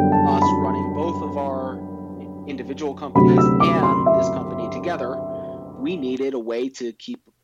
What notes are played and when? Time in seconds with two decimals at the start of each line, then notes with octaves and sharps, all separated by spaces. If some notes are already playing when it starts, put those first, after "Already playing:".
Already playing: F#2 D3 G3 B3 G5
0.12 A5
0.42 B5
3.15 D2 C3 F#3 B5
3.38 E6
3.60 D6
3.83 C6
4.06 E5